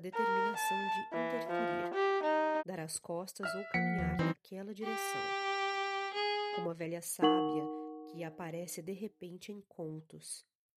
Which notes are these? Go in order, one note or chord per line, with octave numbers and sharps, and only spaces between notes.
A#4
A5
E3
F3
G4
D#4
E5 F6
F3 F#5 B6 C#7
D#2
E3 C4 D#4
G4
G#4
D#4 A#4 F#5 C#6 F#7